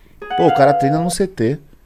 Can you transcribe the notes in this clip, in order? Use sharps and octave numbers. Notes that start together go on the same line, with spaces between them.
G#4
F#5
B4
F5